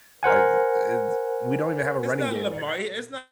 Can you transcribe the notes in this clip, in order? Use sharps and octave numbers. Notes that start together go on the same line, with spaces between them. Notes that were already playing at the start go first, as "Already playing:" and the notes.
A#4 C5 F#5 G#5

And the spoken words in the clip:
Like it, we don't even have a it's running not game. Lamar. It's not.